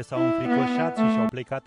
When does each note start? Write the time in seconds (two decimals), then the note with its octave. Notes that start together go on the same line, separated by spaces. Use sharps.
0.16 E4
0.48 B3
0.97 A3